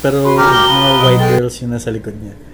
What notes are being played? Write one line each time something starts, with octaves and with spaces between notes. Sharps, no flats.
F#4 B4 C6
G4 A#4 A#5 F6
G7
F3 B4 A#5
B2 F#3 D#5
G#3 G#4 A4 G5